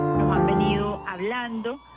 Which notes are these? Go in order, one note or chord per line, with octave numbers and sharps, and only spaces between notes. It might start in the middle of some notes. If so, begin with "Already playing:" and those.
Already playing: D3 F4
D2
F3 G4
D2